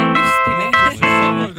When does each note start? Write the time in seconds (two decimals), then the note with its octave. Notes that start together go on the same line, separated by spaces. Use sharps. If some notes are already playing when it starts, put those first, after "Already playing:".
Already playing: E3 A3 C4
0.15 C5 E5
0.73 C5 E5
1.02 E3 A3 E4 A4 C5